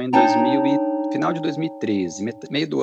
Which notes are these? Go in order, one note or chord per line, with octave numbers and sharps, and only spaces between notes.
D4 D#4 C#5 G5 A5 A#5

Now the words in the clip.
em 2000 e, final de 2013, meio do